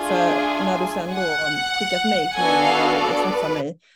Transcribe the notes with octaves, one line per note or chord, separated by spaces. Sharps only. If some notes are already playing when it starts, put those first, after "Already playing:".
Already playing: A3 D4 F4 G#4 G#5
F#5
B3 D4 F#4 A4 G#5
F5
D5
B4